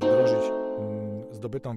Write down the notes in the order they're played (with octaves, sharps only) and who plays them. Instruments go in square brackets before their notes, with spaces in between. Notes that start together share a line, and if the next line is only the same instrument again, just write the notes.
[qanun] A3 C4 D#4 F#4